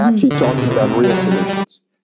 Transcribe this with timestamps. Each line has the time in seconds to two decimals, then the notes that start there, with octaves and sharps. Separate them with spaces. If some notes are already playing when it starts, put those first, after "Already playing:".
0.31 D3
0.43 C3
0.58 B2
0.71 C3
1.04 G3
1.10 F#3
1.31 G3
1.49 G3